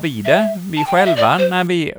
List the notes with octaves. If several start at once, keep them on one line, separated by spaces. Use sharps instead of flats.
E5
A5
G5
F#5
E5
D5
C5